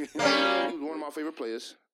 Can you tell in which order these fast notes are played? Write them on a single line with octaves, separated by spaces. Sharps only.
A#3 G3 C#4